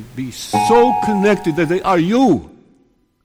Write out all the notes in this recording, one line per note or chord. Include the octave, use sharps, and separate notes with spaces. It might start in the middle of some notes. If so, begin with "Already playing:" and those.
F#5 G#5 A#5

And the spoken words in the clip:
be so connected that they are you.